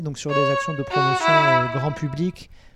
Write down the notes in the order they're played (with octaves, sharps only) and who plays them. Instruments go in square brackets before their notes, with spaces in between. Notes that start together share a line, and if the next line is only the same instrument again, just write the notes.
[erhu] C#5
F#4
E4